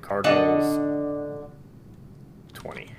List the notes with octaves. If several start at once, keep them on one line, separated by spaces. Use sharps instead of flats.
D3 D4 D#5 F#5